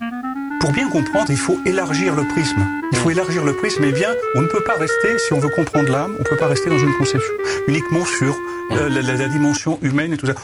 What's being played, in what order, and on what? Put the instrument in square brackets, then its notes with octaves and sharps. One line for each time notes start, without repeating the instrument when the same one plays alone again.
[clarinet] A#3
B3
C4
C#4
D4
D#4
D4
C#4
C#4
D4
E4
F4
F#4
G4
B4
B4
A4
A#4
A4
A#4
B4
A4
A#4
A4
A#4
A4
A#4
B4
G4
F#4
F4
G4
A4
G#4
G4
F4
E4
D#4
D4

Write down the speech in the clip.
pour bien comprendre, il faut élargir le prisme. Il faut élargir le prisme, mais bien, on ne peut pas rester, si on veut comprendre l'âme, on ne peut pas rester dans une conception uniquement sur mm. la, dimension humaine et tout ça.